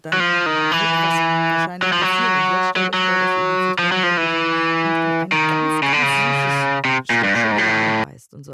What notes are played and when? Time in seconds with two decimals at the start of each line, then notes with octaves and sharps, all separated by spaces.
0.13 F#3
0.20 F3
0.46 D#3
0.72 E3
1.83 F#3
1.92 F3
2.02 F#3
2.76 F#3
2.94 F#3
3.79 F3
3.92 F#3
4.03 F3
4.17 E3
5.32 D#3
5.83 C#3
5.93 D3
6.02 C#3
6.85 C3
7.10 A#2
7.24 G2
7.36 A#2
7.44 A2
7.52 G#2
7.58 A2